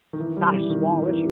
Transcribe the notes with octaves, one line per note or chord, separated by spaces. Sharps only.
D#3
E3
G3
G3
E3
D#3
E3
D#3
E3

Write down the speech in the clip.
not a small issue.